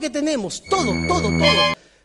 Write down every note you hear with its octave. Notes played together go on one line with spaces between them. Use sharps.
E2 C#7
D5 G#5 C6